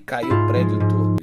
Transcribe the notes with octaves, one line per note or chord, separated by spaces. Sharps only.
E4
G#2 F4
F3 G#3
G#2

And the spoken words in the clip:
cair o prédio todo,